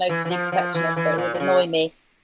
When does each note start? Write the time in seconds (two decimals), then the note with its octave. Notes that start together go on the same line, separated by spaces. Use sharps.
0.09 E3
0.25 E3
0.30 F3
0.52 F3
0.75 E3
0.96 E3
1.18 A#2
1.34 A#2
1.40 C#3